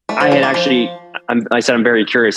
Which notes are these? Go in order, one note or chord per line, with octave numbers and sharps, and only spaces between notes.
A3
F3
F3
A#3
F3